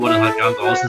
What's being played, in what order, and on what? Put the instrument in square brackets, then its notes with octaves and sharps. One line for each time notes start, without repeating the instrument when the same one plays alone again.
[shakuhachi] D#4
[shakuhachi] E4 [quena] E5
[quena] A4
B4
[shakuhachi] F#4 [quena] C5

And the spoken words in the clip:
wir dann halt gern draußen